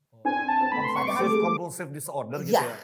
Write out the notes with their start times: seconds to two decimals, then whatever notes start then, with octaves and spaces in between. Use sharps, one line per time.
0.25 C4 D4 G#5
0.48 A5
0.61 C4
0.72 A3 B3 B5
0.84 C6
0.96 C#6
1.07 D6
1.19 G3 A3
1.35 G3 A3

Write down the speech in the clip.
Oh, Padahal obsessive di- compulsive disorder gitu Iya, ya.